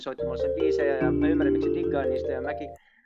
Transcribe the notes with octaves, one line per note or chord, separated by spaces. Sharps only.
D2 C3 E3 A#4 D5
A4 C5
G4 A#4
F4 A4
D2 C3 E3 D4 F4
D4 F4
F4
E4 G4
F4 A4
E2 E3 F4 A4
A4 C5
A#4 D5
D5 F5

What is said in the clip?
soitti mulle sen biisejä ja mä ymmärrän, miksi diggaan niistä. Ja mäkin